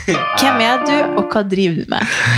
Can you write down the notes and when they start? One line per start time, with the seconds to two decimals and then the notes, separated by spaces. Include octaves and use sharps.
0.14 D5 D#5 F5 C6
0.81 D4 F4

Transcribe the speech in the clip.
Hvem er du, og hva driver du med?